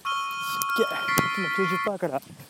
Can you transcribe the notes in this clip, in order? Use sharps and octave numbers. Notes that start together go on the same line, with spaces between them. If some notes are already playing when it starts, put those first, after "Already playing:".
C#6 E6 F6 D#7 G7
F6
C#6 A6 B6 C7 D7